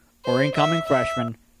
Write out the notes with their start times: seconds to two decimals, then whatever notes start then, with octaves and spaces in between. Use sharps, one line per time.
0.25 C5
0.56 E5
0.88 E5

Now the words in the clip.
or incoming freshmen.